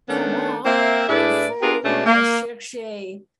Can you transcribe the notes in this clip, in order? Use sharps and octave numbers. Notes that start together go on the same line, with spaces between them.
D#3 A3 B3 C#4 D4
A#3 C4 E5
A2 D4 E4 G#4 B4 D5
B3 D4 F4 G4 G#4 A#4
B2 G#3 A3 C#4 D4
A#3